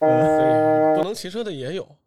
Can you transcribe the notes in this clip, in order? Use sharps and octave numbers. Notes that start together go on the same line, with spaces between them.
D#3